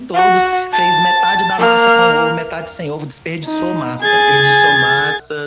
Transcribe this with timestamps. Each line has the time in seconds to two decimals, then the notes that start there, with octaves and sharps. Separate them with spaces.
0.15 F#4
0.73 A5
1.58 A#3 F6
3.45 D#4
4.02 G#4 G#5 G#6 A6
4.72 G#4